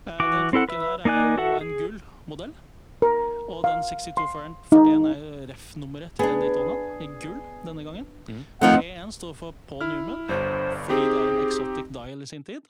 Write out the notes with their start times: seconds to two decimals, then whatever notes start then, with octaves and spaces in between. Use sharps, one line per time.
0.20 E3 F#4 D6
0.53 C4 E4 A4 F#5
0.69 B4 E5
1.05 A#3 D#4 D5 G#5 F#6
1.37 F#4 A4 E5 F#5
1.61 G#4
3.02 A#4
3.64 F5
4.17 C6
4.72 D#4
6.19 B3 D4 G#4
8.61 D#3 F3 A3 C4 D#4 F#5
9.81 E4 F6
10.29 G1 G2 C5
10.90 C4 D#4 G4 G#4